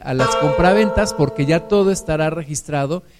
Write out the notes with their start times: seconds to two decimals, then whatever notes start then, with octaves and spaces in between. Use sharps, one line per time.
0.19 A3 A#4 C5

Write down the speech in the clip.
a las compraventas porque ya todo estará registrado